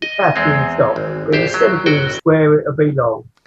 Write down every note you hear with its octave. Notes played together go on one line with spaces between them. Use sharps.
D#5
E2 G#3 C4
G#1
A#1 G4 C5
F#3
G1 F#4 G5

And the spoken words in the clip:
Katharine's Dock, but instead of being square, it'll be long.